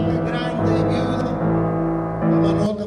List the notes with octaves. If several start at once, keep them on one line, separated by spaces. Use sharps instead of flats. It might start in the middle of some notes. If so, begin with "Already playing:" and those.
Already playing: G#1 G#2 E3 E5
G#1 G#2 E3
A1 A2 E3
A1 A2 E3 D5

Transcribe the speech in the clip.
estás grande y viuda, toma nota